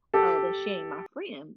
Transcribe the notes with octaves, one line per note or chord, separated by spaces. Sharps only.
G4 A4